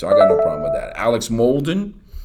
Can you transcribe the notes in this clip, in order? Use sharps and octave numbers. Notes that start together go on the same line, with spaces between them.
D5
E5
A4
E5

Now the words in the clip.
So I got no problem with that. Alex Molden.